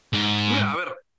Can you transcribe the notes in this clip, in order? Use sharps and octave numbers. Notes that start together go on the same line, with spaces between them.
G#2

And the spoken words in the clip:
Mira, a ver,